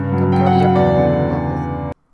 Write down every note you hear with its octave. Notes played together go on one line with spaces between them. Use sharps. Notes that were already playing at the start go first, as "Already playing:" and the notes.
Already playing: G2 C#3
F#3
F#3 G5
F#5
C#3
F#5
E2 D5
D3